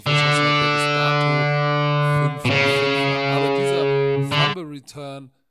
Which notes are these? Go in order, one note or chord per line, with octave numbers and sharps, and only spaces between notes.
D3
B2
C#3
D3